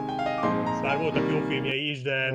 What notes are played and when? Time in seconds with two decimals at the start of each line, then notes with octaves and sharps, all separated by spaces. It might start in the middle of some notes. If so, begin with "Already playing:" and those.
Already playing: C3 D#3 G#3 G#5
0.09 G5
0.19 F5
0.26 D#5
0.38 D6
0.43 A#2 F3 G#3 C4 D#4 C6
0.66 A#5
0.89 G#5
1.12 C3 D#3 G3 A#3